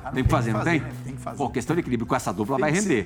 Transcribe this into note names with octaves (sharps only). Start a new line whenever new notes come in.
B2